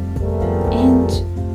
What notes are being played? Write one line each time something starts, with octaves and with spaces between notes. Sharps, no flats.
C3 G3 A3 B3 G#4 A#4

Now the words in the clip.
And